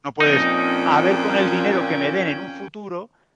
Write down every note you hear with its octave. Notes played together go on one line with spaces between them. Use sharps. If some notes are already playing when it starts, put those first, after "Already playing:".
F2 A#2 C#4 D#4 G5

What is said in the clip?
No puedes, a ver con el dinero que me den en un futuro,